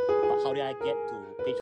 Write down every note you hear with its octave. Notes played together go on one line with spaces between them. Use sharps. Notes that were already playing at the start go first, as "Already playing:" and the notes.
Already playing: B4
G#4
G#4
A#4
B4